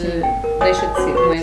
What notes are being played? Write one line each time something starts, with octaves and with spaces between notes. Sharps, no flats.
G5
A#4
C#5 D#5 G#5 D#6 E6
D#4
C#4 F#4 C5 C#5 D6
B4 C#6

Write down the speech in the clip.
Sim. Deixa de ser, não é?